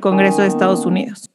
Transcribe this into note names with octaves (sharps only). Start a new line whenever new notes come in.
D#3 C#4 G#5
A#3 B3 C#4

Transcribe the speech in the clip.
Congreso de Estados Unidos.